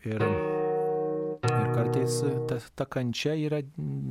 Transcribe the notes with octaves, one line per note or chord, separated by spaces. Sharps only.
D#3 F#3
B2 D#3